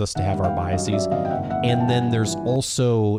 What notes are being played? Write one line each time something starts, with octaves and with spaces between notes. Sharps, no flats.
D#3 E5 F#5
G2
F5 G5
G2
F#2 D#5 F5
F#2 D5 E5
G#1 D#5 F5
G5
F#1 E5 F#5
F#1 E5 F#5
F3 F5 G5
A5
G2 F#5 G#5
E3
E3